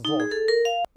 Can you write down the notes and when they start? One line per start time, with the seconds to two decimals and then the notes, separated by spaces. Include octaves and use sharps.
0.05 D#4
0.20 G#4
0.31 A4
0.48 A#4
0.65 F5